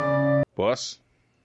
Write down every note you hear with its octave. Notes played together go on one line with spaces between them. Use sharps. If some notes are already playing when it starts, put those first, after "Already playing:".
Already playing: C#3 D5 D6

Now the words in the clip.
Posso?